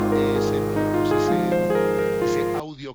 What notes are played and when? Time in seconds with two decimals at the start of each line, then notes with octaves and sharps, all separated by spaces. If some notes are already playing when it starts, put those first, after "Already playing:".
Already playing: G#1 G#2 D#3 F4
0.12 A#4
0.36 G#4
0.76 D#4
0.94 F4
1.11 G#4
1.28 G#1 G#2 F3 F5
1.52 C5
1.70 G#4
1.75 A#4
1.99 A#4
2.22 F4